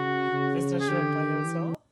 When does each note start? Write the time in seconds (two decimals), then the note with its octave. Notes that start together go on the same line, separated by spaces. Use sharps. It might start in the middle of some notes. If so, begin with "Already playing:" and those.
Already playing: C#3 F#4
0.32 C#3
0.80 G#4
0.89 D3 G4
1.44 E3